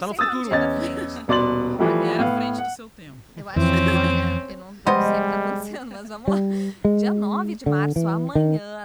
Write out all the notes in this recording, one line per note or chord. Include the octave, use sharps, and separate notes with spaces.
D#6 E6 A6
E2 C#4 D#5 A6
D#1 B2 D5 C6 A6 F#7
E3 F3 G3 A3
A2 B3 F5
F#5
F2 E3 C4 C#4
G3 G#3 B3 C5 D#5
G3
G#3
D3
E3
D#3